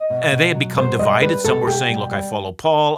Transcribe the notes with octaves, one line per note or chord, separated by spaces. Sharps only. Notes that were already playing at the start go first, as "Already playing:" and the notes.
Already playing: D#5
B2
B2
F#3
B2 C5
G3 D#5
G3 B4
B2 A4
B2 G4
G3
G3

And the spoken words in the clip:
And they had become divided. Some were saying, Look, I follow Paul.